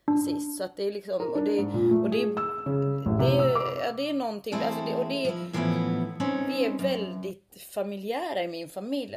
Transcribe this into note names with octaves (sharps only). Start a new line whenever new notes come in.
D4
A#4
D4
G#2
A#2
A3
G#4
E6
C#3
A1
C3
E6
D6
E3 G#3 A3 C4 E4
F3 E4
A2 E3 F3 B3 C#4 E4
C4 C#4 D#4 B4
F#2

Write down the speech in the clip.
sist. Så att det är liksom, och det, och det, det, ja, det är någonting, alltså det, och det vi är väldigt familjära i min familj.